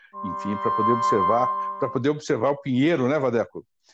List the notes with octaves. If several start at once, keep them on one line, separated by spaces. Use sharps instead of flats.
G3 C6